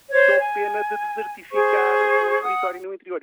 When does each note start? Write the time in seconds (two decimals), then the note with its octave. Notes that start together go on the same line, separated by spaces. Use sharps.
0.12 C5 C#5
0.40 G#5
1.52 G#4 C5 C#6
2.42 F#5 D#6